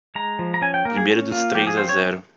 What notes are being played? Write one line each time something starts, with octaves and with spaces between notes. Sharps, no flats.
G#3 A#5
F3
A#5
C#4 G#5
G5
A#3 A#4
G#4
C#4
A#3 F4
F3 G4
G#4
C4 C5
C#5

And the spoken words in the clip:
Primeiro dos 3 a 0.